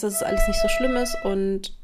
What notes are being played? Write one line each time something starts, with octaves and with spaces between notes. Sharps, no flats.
E5